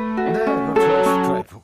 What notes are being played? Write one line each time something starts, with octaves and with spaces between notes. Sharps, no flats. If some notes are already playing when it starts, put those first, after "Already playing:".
Already playing: A3 B4
F#4
C#4
F#3 A4
C#4